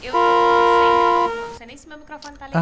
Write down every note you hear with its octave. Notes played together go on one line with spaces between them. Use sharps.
F4 A#4 B5